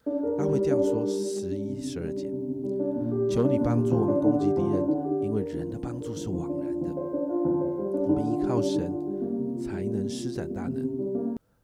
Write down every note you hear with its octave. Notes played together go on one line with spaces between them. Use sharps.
D4
A#4
G3
G3
D4
A#4
G3
G3
G3
D4
C3
C3
G3
D4
C3
C3
G3
D4
A#2
G4
G3
D4
A#2
G4
F3
D4
D3
G4
F3
D4
D3
G4
D4
A#4
F3
F3
D4
A#4
F3
F3
D4
F4
F3
C5
D4
F4
F3
C5
G3
D4
D3
F4
G3
D4
D3
F4
G3
A#3
C3
F4
G3
A#3
C3
F4
G3
A#3
C3
C3
G3
A#3